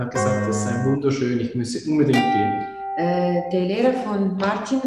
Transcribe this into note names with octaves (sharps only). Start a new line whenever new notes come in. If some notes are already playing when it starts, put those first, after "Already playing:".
G#2 F#4 C5
G4 F5 G5